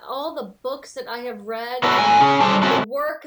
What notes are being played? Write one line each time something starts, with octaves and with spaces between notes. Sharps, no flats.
B3 E4 F#4 A4 B4 C#5
A2 G#5
C#4 G#4
D3 F#3 G3 C5 A5
A3 C4 C#4 E4 F#4 A4